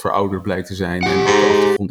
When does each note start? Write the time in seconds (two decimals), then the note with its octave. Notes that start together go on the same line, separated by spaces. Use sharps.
1.03 G4 F#5
1.26 G#2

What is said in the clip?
verouderd blijkt te zijn en op de achtergrond